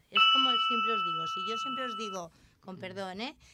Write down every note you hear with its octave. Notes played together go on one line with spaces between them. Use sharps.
E6 E7 F#7